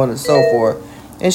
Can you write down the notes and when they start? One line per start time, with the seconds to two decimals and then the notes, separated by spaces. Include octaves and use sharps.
0.25 B4
0.30 E5
0.35 A#4